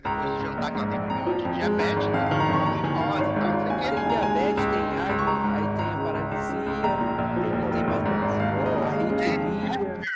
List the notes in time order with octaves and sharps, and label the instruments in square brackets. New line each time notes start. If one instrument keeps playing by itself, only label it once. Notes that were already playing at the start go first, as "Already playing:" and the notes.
[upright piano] C#2 A#5
C#3
C#2
A#1
G#2
A#1
F2 A#5
F3
F2
G#3
G#2
G#1
F2 F5
D#3 F5
A#5
F2 C#6
D#2 A#5
D#3 G#5
D#2 F5
G#1 C#5
G#2
F4
G#1
D#2 G#5
C#3 F5
G#5
D#2 A#5
G#3 G#5
C#3
C#2
G#3
C#3
C#2
C#6
G#3 A#5
G#2
G#1
C#2 A#5
C#3
C#2
C#2
C#3
C#2
A#1 A#5
A#2
A#1
F3
D#2
F1
G#1
G#2
G#1
D#2 F5
C#3
D#5
D#2
G#3 F5
C#3
F5
F2
G#3
F2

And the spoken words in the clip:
Depois do jantar, que ela tem problema de diabetes, então controla a glicose e tal, não sei o quê. tem diabetes, tem asma, aí tem a paralisia, Tem umas tem mais marcas um- nas costas. arritmia.